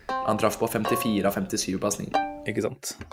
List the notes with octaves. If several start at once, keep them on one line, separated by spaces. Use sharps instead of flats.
C4
F3 F#3 C#5
D4 G5